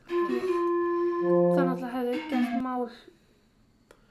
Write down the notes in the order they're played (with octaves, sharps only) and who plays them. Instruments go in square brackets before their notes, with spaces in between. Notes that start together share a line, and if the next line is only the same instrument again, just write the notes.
[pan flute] F4
F#4
F4
[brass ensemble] F3
[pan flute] D#4
B3
A#3